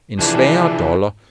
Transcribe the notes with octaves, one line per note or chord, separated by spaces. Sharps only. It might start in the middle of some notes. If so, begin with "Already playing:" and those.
C3 E3 F3 D4 G#4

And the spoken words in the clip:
En svagere dollar